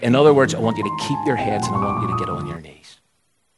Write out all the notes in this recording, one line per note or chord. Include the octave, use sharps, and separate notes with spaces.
E3
G2
E3
G#2 A#5
D#3 C6
G#2 A5
G#5
D#3
G#5
C2 G5
F#5
A#2 F3
C6
C2 C#6
D6
C#6
A#2 F3 D6
C#6
G2 D#6
D3 F3